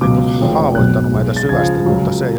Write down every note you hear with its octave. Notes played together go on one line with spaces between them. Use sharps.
C#2 B2 F#3 D6
F1 F2 F3 G#3
B1 B2 F#3 F#6
B1 B2 G#3
A6
C#2 C#3 F3 G#6
C#2 C#3 F#3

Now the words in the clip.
niin kuin haavoittanut meitä syvästi, mutta se ei